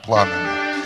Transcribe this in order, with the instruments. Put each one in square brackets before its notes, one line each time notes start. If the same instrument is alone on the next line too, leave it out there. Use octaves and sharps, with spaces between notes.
[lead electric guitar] D4 [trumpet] A4
[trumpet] G4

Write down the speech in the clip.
планами.